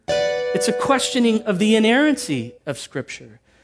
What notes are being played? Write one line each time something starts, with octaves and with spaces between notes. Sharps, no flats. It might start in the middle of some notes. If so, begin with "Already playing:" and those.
B4 C#5 D5 F#5